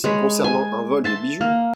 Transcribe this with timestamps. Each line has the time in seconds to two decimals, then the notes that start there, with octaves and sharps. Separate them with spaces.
0.04 G#3 C#5 B5
0.44 G#5
1.04 E5 A5 C6
1.41 A#3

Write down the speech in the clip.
concernant un vol de bijoux,